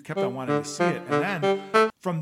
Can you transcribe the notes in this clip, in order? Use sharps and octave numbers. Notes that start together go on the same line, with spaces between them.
G3
D3
F3
D3
G3
A3